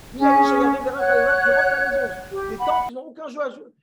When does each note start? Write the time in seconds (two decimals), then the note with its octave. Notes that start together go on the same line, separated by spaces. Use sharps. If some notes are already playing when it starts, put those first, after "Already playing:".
0.18 C#4 G#4
0.96 C#5 F#5 F#6
2.31 G4
2.59 F#5 B5